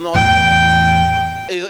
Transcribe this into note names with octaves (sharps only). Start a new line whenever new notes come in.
E2 A2 E3 G5